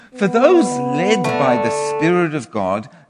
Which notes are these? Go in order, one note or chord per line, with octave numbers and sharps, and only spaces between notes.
B3
D3 A3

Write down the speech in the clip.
For those led by the Spirit of God,